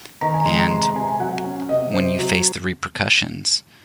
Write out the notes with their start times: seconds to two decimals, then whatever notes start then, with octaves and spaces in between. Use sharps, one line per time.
0.21 D#3 A#5
0.34 G#5
0.46 G#3 C6
0.59 A#5
0.71 C3 C6
0.83 A#5
0.95 C3 G#5
1.07 G#5
1.19 F#3 F#5
1.44 C#4
1.69 C3 D#5
1.94 C3 C5
2.19 F#3